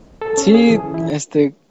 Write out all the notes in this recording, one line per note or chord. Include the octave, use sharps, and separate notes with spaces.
A4
C#4
G#4
E3
E4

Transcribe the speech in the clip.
Sí, este,